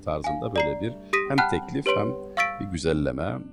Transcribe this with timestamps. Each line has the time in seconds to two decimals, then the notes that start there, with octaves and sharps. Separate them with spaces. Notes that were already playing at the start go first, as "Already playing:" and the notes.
0.24 F5 G#5
0.56 D5 A#5 C7
1.13 G4 D#6 A#6 B6 D#7
1.38 F#5 G5 A5 B5 F6 F#6
1.86 G4 B4 C#5 C6 D7
2.37 F5 C#6 E6 A6 B6 D7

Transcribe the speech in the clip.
tarzında böyle bir hem teklif hem bir güzelleme,